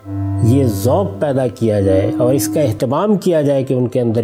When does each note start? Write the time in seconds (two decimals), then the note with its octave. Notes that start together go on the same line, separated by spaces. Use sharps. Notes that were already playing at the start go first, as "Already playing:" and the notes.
0.04 G2
1.73 G#2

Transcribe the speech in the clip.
یہ ذوق پیدا کیا جائے اور اس کا اہتمام کیا جائے کہ ان کے اندر